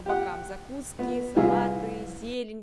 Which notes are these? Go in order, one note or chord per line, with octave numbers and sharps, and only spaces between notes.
G4 F#5
B3
C2 E3 E4 F4 G#4